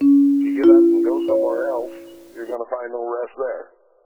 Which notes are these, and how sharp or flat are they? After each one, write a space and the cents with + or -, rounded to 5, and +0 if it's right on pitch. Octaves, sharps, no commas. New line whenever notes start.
C#4 +25
E4 +45
C#5 -25